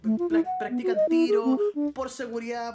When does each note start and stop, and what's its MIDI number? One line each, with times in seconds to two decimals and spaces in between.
0.05 0.18 57
0.19 0.29 65
0.30 0.40 64
0.46 0.67 78
0.70 0.78 59
0.83 0.93 66
0.95 1.08 75
1.09 1.25 64
1.29 1.39 68
1.44 1.57 60
1.58 1.69 68
1.75 1.87 62